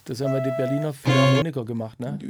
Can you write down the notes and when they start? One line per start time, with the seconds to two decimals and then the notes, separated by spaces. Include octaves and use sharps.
0.23 E5
1.06 C3 C4 F4 C5 C#5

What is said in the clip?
Das haben wir die Berliner Philharmoniker gemacht, ne?